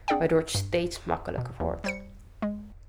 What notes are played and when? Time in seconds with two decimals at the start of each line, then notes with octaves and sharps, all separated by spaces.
0.08 C4 D4 G#4 D5 F#5 G5
0.55 G2
1.38 B2
1.60 D#2
1.84 G3 C5 C#7
2.42 G#3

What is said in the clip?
waardoor het steeds makkelijker wordt.